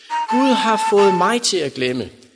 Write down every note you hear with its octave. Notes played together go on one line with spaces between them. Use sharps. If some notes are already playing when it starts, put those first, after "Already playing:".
A#5
A5
A5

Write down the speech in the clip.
Gud har fået mig til at glemme.